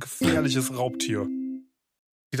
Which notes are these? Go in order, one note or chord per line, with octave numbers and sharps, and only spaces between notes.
C4 E4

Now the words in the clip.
gefährliches Raubtier. Sieht